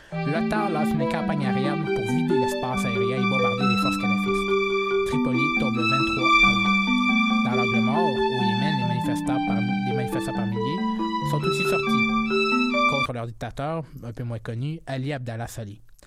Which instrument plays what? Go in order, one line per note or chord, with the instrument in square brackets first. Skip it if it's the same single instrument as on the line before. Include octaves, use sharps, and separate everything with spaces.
[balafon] E3 [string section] G4
[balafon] A3
[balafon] E4 [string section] G4
[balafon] A3
[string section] E4 [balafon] B4
[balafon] G3
[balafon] G3 [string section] G4
[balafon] E4
[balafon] G4 [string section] G5
[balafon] B3
[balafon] G4 [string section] A5
[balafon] D5
[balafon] G3 [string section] D6
[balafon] G4
[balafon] G3 [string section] D6
[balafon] B4
[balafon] G3 [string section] E6
[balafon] D4
[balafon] G3 [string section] D6
[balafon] G4
G4
G4
G4
B3
[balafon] E4 [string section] D6
[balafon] A3
[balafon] E4 [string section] E6
[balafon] E4
[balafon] E4 [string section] D6
[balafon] G3
[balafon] G3 [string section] D6
[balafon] B3
A3
A3
[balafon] G4 [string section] D6
[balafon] A3
[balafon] G4 [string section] A5
[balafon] G4
G3
G3
E3
D4
[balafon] D4 [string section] G5
[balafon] G3
G3
A4
[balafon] E4 [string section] A5
[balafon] G3
[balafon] A4 [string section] B5
[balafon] A3
[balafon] E4 [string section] B5
[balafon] D3
[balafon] G4 [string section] E6
[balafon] G4
[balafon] A3 [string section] D6
[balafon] A3
[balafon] G4 [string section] E6
[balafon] B3
[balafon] D5 [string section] D6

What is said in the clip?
l'OTAN lance une campagne aérienne pour vider l'espace aérien et bombarder les forces kadhafistes. Tripoli tombe le 23 août. Dans l'angle mort, au Yémen, les manifestants par, milliers sont aussi sortis contre leur dictateur, un peu moins connu, Ali Abdallah Saleh.